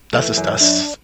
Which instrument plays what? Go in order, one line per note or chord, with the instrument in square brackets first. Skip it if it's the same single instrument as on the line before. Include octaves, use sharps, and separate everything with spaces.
[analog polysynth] E3 [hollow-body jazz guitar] A3
[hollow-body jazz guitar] F#2
[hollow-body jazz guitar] F#2 [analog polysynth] D4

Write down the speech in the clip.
Das ist das.